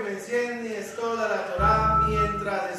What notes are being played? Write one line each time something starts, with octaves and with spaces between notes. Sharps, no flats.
C2 D#3 E6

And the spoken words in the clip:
me enseñes toda la Torah mientras